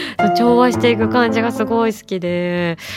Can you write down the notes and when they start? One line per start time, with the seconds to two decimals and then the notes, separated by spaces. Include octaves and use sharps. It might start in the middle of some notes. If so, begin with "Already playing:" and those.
0.19 F3 F5
0.47 F3
0.74 A2
1.01 A2
1.28 C4
1.56 C4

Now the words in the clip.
その調和していく感じがすごい好きで